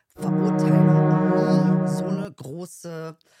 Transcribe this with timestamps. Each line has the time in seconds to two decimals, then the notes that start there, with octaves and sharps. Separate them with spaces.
0.19 D#3 F#3